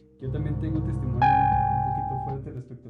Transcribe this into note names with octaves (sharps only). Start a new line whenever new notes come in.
C2 G#2
G5 G#5